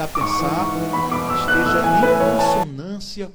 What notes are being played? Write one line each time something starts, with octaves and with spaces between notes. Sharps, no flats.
D6
G#2 C#6
E3
G#2
E3
E2 B5
B2 D6
E2 E6
B2 F#6
A2 E6
E3 G#5
A2 B4
E3 C#5
A5